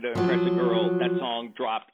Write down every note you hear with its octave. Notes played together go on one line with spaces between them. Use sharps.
F3 F#3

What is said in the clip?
to impress a girl. That song dropped